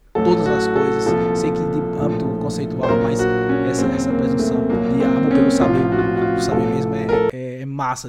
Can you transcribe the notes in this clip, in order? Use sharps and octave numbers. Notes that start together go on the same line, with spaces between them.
A1 A2 F#3 A4
F#4
A4
C2 A#2 F3 A4
A#1 A2 F3
C5
A#1 A#2 F#3 A#4
F#4
C#4
D#2 C#3 F#3 C4
A#3
A3
C2 A#2 F#3 A#3
C4
C#4
A1 A2 F3 F4
F#4
F4
F#4
F#4
F4
A1 A2 F3 A4
A#4
A4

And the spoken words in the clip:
todas as coisas, sei que de âmbito conceitual, mas essa, essa presunção de amor pelo saber, do, do saber mesmo, é, é, é, massa